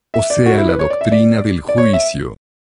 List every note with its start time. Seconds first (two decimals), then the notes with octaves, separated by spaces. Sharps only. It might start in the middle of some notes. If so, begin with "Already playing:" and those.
0.14 E5
0.30 D5
0.46 F#4
0.57 E4
0.68 B4
0.79 C#5
0.90 D5
1.01 E5
1.12 D5
1.69 D5
1.78 C#5
1.93 E5